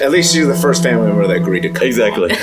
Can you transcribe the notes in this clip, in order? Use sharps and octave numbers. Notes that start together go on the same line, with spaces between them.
E3 F3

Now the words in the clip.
At least you're the first family member that agreed to come Exactly, on.